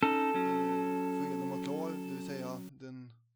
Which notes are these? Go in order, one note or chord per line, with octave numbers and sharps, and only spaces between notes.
C#4 D#4 A4
F#3 C#4